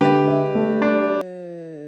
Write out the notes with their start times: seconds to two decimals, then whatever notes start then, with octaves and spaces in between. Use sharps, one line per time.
0.01 D3 G4 B4
0.28 E5
0.55 A3
0.81 D4 G4